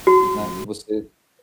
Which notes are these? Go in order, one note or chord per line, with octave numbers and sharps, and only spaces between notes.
F#4